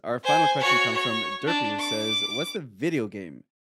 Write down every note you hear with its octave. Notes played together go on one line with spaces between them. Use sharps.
C5 G#5
F#4 C#5
C#5
D4
D6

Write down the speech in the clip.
Our final question comes from Derpy, who says, "What's the video game